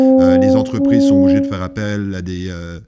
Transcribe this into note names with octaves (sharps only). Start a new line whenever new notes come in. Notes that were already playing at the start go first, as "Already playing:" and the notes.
Already playing: C4
C#4